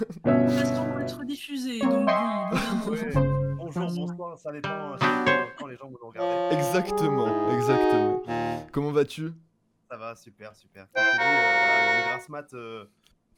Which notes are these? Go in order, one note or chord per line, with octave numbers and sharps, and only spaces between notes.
G1 B2 C#4 E5
A#3 C4 C#5
D#5 E5 G5 G#5 C6 C#6
G1 C#3 C5
F3
G3
F#3 B3 D4 F#4 G4
C5 C#5
F3 C#5
G3 G#4
G#2 E4
D#4 F#4
D#2 A#2
E4 C5 G5
C2 F#4 F5 A#5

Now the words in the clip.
toute façon, on va être diffusé, donc bon, moment, Ouais. Bonjour, bonsoir, ça dépend, ça dépend quand les gens vont nous regarder. Exactement, exactement. Comment vas-tu? Ça va, super, super. Comme je t'ai dit, euh, voilà, une grasse mat euh,